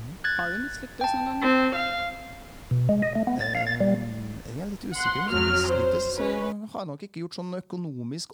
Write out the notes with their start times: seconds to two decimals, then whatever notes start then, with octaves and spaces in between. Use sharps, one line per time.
0.24 F#6 G#6 A6
1.01 G5 A5
1.42 C4
1.75 F5
2.71 B2
2.89 G#3
3.02 D#5
3.15 A3
3.27 B3
3.41 A6
3.55 F5
3.67 A6
3.81 G3
4.95 F#5 C6
5.30 F2 F#3 F6
5.69 C5
6.14 C#4 B4